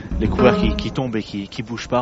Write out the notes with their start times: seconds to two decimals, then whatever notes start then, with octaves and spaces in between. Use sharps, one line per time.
0.11 F#3
0.25 F#3
0.39 G#3
0.63 G#3